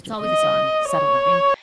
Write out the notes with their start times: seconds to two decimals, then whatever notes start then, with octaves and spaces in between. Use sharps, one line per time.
0.23 D#5
0.89 C#5